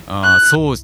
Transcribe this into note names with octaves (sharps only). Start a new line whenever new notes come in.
F#6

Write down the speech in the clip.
あーそうです。